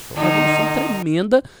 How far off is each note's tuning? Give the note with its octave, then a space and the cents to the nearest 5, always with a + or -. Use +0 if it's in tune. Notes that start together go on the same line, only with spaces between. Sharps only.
D#3 -45 D#4 +0